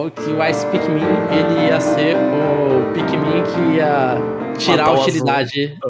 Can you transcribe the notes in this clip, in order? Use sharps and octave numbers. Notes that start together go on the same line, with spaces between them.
A#2 A3 D4
D3 G3 D4 F4
D#2 D#3 A#3 D#4
A2 F3 A3 D4 G4
A2 F3 A3 D4 F4
C3 D#3 G3 D4 F4
C3 D#3 G3 D4 F4
C3 G3 C4 F4
D#2 D#3 G3
A2 A3 D#4 G4
C2 C3 F3 A#3 D#4
A2 A3 D4 G4
C3 F3 C4 F4
A#2 A3 D#4 G4
D2 D3 A3
C3 D#3 A#3 F4
A2 A3 C4 G4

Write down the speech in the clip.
Que o Ice Pikmin, ele ia ser o Pikmin que ia tirar matar a utilidade.